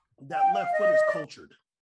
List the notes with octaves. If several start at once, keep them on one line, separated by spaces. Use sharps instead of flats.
G5
F5
D#5
D#5
D5